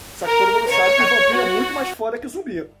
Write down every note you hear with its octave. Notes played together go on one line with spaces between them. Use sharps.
A#4
C#5
F#4